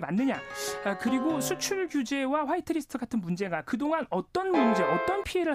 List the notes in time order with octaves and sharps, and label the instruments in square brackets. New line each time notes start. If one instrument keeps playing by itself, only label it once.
[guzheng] A#4
C#5
G#4
F#4
C4
D3
[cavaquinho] E4 F4 A4 [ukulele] G#4 G#5 [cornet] C5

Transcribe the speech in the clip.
맞느냐? 아, 그리고 수출 규제와 화이트리스트 같은 문제가 그동안 어떤 문제, 어떤 피해를